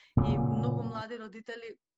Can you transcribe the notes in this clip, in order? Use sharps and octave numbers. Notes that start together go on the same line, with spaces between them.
A#2 C#3 F#3